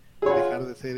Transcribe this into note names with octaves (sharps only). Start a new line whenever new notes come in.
F4 F#4 G#4 C#5